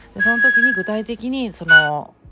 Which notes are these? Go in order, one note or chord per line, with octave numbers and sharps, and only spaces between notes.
G#6
F#6